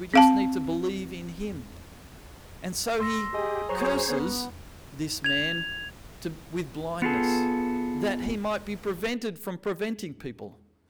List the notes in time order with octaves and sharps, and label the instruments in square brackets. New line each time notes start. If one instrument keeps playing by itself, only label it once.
[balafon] C4 F5 A5
[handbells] C6 E6 A#6
[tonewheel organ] G4 [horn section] G#4 D#5
[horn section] F#3 [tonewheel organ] G#4 C5 C#5 [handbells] A#5 C#6
[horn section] B3
[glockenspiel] G#6 F7
[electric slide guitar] B3 F4 G#4 A4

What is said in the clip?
We just need to believe in Him. And so he curses this man to, with blindness, that he might be prevented from preventing people